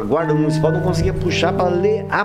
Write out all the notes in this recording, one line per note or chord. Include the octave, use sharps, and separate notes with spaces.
D#3 D#4 A5 A6
G2 E3 C#5 F#6
G3